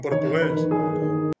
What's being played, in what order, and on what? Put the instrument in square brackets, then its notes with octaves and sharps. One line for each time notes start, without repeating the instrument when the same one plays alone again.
[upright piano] D#3 [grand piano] C#5
[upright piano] D#3
[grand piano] B4
[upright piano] D#3
[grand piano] G#4
[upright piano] D#3
D#3